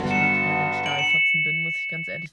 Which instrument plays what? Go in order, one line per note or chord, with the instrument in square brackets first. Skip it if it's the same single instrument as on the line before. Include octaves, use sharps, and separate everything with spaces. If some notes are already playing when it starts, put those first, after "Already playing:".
Already playing: [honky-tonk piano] G2 D3 F#3 B3 F#4
[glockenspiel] C#7 E7
D7 F#7
C#7 E7
C#7 E7